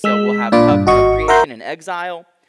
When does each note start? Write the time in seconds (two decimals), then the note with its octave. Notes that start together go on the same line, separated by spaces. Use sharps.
0.04 G#3 E6 B6
0.52 A#2 D4 F4 D5 B5 D6
0.71 G2
0.86 G#1 F#4 D#5 C#6
1.28 A#4 E5 F#5 A#5 C6 G6